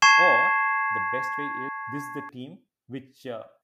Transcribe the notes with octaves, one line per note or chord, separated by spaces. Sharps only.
A5 C#6 G#6 C7 E7